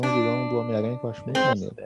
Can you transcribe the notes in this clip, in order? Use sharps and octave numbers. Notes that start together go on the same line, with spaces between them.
D4
C4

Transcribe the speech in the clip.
é um vilão do Homem-Aranha que eu acho muito maneiro.